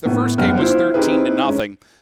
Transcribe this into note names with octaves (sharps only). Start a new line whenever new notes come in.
A2 B3
F#1 G3 B3 G4 F#5 F6
E4 F4 C5
C4 D#4 E4 G4 G#4 B4
G#3 C#4